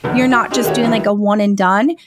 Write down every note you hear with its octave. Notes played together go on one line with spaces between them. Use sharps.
B1 E2 D3
F#4
C4 D4 D#4 G4 G#4
D#3 A3 F#4 G4 C#5
G2 D#3 F3 G3 E4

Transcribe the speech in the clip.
you're not just doing like a one and done.